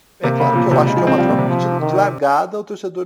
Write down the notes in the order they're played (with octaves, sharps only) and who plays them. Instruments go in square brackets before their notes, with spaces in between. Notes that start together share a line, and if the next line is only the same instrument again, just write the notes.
[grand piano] C3 [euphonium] A#3
[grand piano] C#3
[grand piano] A#2 [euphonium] F3
[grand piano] C3
[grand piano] C#3 [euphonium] G#3
[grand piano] F3
C4
[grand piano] F3 [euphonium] G3
[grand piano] A#2
C3
[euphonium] F3
D#3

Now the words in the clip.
é claro que eu acho que é uma troca que de, de largada o torcedor